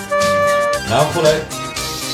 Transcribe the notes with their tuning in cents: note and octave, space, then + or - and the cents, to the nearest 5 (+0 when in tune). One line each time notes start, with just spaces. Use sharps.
D5 -15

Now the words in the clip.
然后后来